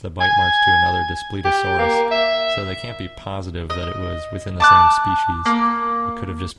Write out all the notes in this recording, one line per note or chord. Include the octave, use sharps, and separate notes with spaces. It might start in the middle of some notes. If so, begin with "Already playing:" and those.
G#5
G4
A#3
E5
D#5
A5 D6 F#6
A#3